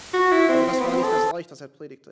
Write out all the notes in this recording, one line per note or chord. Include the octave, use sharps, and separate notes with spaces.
F#4
E4
C4
C4
B3
C4
A4